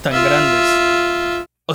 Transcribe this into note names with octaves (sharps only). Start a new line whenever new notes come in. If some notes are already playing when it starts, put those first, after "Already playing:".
F4 E5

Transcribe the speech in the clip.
tan grandes. O